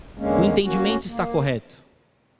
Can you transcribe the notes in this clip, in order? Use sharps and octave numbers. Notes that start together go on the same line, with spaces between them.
E2 D3 G#3 A#3 C#4
A#3 C#4 F#4
A#3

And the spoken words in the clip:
o entendimento está correto.